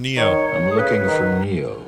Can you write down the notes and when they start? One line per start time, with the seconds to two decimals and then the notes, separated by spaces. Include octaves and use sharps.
0.17 D#3 C#5
0.47 C#5
0.71 G#4
0.77 C#3 B4
1.07 D#3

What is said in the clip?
Neo. I'm looking for Neo.